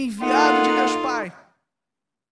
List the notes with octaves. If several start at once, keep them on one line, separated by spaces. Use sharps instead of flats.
A#3 D#4 F4 A4 F#5